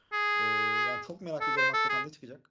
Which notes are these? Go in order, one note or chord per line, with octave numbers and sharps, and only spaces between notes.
G#4
A4
C5
A4
G#4